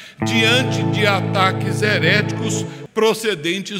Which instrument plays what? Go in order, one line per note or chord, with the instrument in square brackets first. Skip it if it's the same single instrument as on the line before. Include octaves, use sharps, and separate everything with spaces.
[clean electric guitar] A2 [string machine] C#3 E3 A4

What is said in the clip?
diante de ataques heréticos procedentes